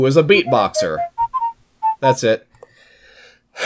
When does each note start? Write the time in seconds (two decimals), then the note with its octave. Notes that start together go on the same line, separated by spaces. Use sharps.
0.32 F4
0.46 F5
0.54 D#5
0.75 D#5
0.97 F5
1.18 A#5
1.34 C6
1.40 A#5
1.83 A5
2.04 A#5